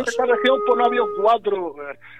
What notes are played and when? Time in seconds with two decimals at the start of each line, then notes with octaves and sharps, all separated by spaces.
0.10 A#4
0.28 G#4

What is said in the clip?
En esta región pues no ha habido cuatro, eh,